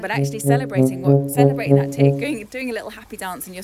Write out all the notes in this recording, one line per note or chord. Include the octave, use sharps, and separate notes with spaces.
C#3
C#3
C3
C#3
C#3
C#3
C#3